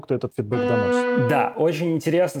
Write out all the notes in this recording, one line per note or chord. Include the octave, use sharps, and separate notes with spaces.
B3 B4